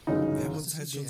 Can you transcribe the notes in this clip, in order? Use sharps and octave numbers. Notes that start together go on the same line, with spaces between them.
G1 F#2 C#3 E3 D#4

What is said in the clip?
Wir haben Was uns halt schon EDM?